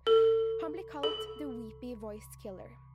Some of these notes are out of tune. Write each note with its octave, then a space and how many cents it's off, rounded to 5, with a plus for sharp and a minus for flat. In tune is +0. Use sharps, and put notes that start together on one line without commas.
A4 +35
A4 -10